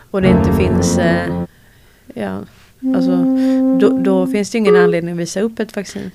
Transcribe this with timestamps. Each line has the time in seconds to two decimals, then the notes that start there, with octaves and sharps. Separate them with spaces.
0.22 F#1 D#2 A3 A#3
0.74 F2
2.83 C4
4.67 G#4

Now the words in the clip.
Och det inte finns... Eh, ja, alltså... Då, då finns det ingen anledning att visa upp ett vaccin.